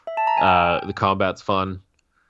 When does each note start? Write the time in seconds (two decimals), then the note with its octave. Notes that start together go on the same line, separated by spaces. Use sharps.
0.07 E5
0.17 A5
0.27 A#5
0.37 G#5
0.47 G5